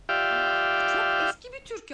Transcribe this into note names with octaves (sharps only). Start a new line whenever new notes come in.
F4 G4 D5 E5 F5 G5